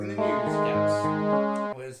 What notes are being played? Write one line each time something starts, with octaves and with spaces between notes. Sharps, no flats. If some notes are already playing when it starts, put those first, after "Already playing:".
Already playing: G#2
G#3 A3
D#3
G#2
D#3
C#4